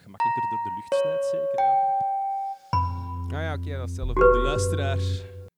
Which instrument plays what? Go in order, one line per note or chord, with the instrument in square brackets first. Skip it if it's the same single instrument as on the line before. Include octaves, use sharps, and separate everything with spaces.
[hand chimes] A#5
C#5
G5
[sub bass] F2 [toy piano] B5
[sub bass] E1
[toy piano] F#4 G4 B4
[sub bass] F#2